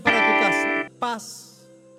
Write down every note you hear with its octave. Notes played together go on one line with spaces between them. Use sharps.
D4 E4 G4 A4